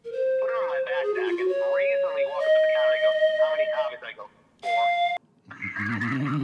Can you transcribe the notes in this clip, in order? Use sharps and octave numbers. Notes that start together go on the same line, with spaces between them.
A#4
C5
G#4
F#4
F4
F#4
C#5
D#5
F5